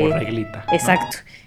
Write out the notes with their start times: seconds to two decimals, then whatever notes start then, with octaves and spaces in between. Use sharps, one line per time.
0.10 E5
0.68 G#5
0.96 A#5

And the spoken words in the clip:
Como reglita. Exacto.